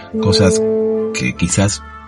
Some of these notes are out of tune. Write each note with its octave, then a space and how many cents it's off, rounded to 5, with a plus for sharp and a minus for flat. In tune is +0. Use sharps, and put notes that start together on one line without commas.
A3 -5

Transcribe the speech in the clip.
cosas que quizás